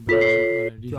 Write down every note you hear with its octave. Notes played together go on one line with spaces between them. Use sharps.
F4 A4 C#5 B6
C7